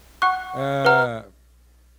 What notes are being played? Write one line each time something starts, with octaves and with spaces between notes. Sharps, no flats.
F#5 C#6 F#6
B4 F#5 A#5 F6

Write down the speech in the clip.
é,